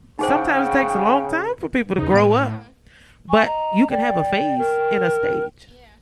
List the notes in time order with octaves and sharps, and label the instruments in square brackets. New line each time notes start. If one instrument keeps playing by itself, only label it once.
[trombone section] C#3 [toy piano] D#4 G#4 C5 [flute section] F#5 G5
[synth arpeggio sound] E2 C#3 [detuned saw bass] D#4
[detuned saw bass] A2 [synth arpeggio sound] B3 D7 D#7
[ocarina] G#5 [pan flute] C#6
[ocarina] D#5 [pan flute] A#5
[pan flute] D5 [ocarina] G5
[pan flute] A#4